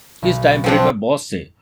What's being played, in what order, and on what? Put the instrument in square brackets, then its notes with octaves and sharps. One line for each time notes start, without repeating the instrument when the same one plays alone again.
[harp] B1
[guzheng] F3 C4 D4